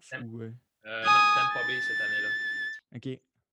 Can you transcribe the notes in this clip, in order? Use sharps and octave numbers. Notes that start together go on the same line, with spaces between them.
G#5 D#6
A6